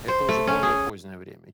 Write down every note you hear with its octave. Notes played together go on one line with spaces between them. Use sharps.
C5
A3
C#4
G#4